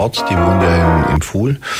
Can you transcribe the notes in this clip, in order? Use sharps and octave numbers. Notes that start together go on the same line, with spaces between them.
A#3 C#4 D#5 F5
C4 E4 C#5 G#5
F#4 G4 B4 D#5
A#3 D4 D#4 F4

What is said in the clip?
Ort, die wohnt ja in, im Fuhl